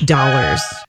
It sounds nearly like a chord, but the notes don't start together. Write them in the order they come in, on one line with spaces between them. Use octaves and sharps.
G#5 F#5 D#5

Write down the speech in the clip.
dollars.